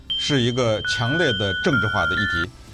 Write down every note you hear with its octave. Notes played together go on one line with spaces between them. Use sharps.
G7
F#6
G7
F6
A6